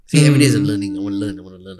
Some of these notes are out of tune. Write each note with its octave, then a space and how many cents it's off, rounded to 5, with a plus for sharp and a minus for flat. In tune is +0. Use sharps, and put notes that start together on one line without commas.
D4 +20